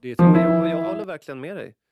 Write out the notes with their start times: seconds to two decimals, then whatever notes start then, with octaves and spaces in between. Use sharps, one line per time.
0.19 F3
0.27 D#3
0.35 E4